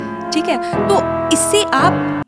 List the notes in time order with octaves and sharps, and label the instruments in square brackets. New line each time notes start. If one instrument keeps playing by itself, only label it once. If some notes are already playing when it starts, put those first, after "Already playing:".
Already playing: [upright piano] A2 F3 G#3 C#4
[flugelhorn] F4
[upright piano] E2 B2 G#3 [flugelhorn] E4
[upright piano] G#1 G2 D3 [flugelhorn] C#4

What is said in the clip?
ठीक है तो इससे आप